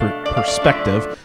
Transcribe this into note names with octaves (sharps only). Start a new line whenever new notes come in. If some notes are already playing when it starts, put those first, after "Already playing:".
Already playing: B2 A3 D4 F5
D5
F5
D5
F#2 F3 A3 D4